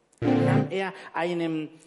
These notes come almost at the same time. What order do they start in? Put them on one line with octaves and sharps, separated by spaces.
A#2 D3 C4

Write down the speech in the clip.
nahm er einem